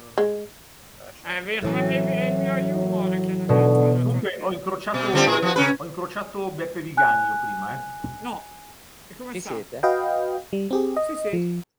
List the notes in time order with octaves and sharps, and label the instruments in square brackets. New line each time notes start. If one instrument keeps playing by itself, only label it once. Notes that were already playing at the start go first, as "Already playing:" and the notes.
[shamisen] G#3
[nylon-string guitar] A2 E3 C#4 [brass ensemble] F#3
[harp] B2 [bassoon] D3
[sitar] B2
D3 G3 C4
A#2 G#4
F3 F#4
C#3 C#4 B4
[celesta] G#5 F#6
[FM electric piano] F#4 B4 D#5 F5 G5
G3
C4 G4 G#4
D#5
F3